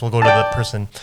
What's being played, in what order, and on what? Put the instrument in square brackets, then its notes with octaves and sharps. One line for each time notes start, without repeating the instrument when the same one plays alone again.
[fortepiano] A5
D5
G5